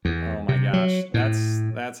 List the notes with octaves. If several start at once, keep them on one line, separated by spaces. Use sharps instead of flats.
E2
C3
F#3
A2